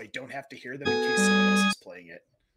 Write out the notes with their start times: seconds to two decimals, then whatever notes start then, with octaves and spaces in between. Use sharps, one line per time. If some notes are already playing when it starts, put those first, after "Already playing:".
0.85 B3 F#4 A4 G#5 D#6 G#6
1.17 G3